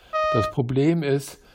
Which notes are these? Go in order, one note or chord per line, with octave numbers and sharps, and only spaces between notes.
D#5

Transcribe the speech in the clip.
Das Problem ist,